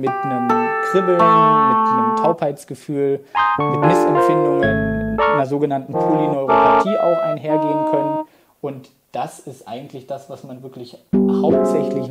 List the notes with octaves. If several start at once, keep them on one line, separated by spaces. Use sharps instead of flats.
G4
A4
A3
G#5 A#5 C6 D#6 G6
D3 D4 C#6
D4 F4 G4 A4 G#5
F4 A#4 C5
G#1 A3 G#6
A4 D5 A#5 C#6 F6
D#3 F3
A3 C#4 A4 A#4 D6
E5
D#4
G3 B3 G4
C#4 F#4 G#4 C5 E5